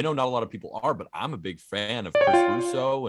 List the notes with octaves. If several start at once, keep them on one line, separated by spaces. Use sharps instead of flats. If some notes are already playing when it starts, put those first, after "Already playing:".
D5
C#5
G5
F4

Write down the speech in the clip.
know not a lot of people are, but I'm a big fan of Chris Russo,